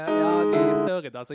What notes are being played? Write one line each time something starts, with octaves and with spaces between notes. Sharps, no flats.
G#3 D#4
G#3
D3 E4